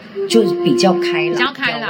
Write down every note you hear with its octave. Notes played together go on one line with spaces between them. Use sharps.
G4
F4
F4
F4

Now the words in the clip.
就是比较开朗，比较开朗。